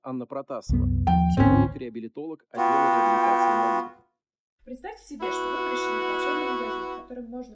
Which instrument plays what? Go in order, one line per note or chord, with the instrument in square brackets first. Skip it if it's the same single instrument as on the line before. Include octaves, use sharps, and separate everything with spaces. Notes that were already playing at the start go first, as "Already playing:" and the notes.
[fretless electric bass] C2 F#2 B3
[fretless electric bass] D#2 F3 [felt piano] G5
[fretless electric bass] A1 D2 G#2 [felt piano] C4 C#4
[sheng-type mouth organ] B3 F4 F#4 [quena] G5
[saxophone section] B3 E4 F#4